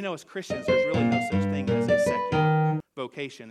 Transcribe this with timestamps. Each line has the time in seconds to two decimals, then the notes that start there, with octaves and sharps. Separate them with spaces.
0.50 D#5
0.68 C5
0.94 A#2
1.12 F5
1.32 G2
1.67 A#2
1.88 D5
2.06 B4
2.32 D#3